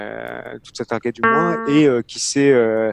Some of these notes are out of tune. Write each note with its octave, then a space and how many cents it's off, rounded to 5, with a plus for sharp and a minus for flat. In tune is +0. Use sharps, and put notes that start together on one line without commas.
A3 +45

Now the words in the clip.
toute sa target du mois et qui sait